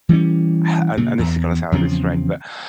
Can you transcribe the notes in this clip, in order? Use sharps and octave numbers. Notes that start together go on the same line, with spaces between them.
E3 G3 A3 C#4
A#2 C#3
E2
E2 C#3 F3 C4